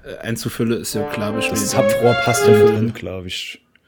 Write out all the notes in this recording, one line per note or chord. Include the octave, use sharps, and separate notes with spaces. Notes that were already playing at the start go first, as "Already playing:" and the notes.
D3
C4
C#5
F5
G#4